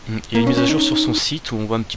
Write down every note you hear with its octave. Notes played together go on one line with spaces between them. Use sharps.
A#3
C#4
C#4
D#4